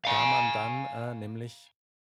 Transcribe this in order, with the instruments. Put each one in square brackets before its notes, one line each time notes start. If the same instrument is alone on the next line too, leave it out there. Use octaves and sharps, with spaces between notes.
[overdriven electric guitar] F5 G#5